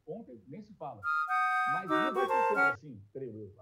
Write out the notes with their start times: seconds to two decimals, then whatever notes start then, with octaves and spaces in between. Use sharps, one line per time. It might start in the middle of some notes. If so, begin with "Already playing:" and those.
1.03 D#6 F6
1.29 F#5 D#6 G6
1.88 D#4 F#4 D6 E6
2.15 F#4 G4 C#6
2.27 A#4 C5 A5
2.56 C#4 F#5 F6